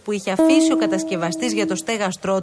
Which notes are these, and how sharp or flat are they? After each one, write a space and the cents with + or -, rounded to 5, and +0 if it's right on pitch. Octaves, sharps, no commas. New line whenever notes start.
E4 -45